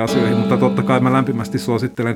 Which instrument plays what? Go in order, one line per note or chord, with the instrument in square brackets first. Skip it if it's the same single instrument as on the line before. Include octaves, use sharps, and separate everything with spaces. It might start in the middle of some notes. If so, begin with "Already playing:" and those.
[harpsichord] C2 A2 G3 C#4 G4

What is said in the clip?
asioihin, mutta totta kai mä lämpimästi suosittelen